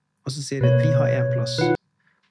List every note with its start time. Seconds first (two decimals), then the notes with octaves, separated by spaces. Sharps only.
0.61 B2 A#3 B4 C#5
1.59 D#3 F4 B4 F#5